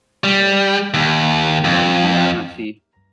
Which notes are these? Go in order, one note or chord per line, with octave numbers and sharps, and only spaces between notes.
G3
D#2
F2